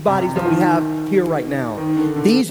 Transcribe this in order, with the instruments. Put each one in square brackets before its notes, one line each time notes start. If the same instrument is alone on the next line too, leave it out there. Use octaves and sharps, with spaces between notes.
[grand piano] C3
F3
D#3
D#3
D3
D3